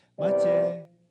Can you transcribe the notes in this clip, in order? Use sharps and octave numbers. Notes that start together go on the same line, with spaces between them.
E2 C3 G3 D5